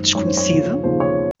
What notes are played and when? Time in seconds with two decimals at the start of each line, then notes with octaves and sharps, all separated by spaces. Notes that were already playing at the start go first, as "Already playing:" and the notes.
Already playing: G#1 F#2 D#3 C5
0.15 G#1 F#2 D#3 C#5
0.26 C5
0.37 C#5
0.49 D#2 C#3 F3
0.84 D#2 C#3 F3 C5
1.00 C#5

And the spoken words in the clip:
desconhecido,